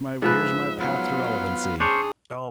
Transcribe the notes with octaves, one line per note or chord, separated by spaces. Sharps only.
G#2 F3 B4 E5
F#3 B3 F4
C#4 D4 G#4 C5 C#5